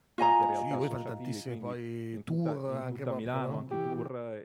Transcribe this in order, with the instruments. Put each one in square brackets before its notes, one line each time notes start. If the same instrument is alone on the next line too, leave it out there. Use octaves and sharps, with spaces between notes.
[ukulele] F4 D#5 G#5 A#5
[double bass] B2
C3
[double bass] E3 [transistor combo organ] G4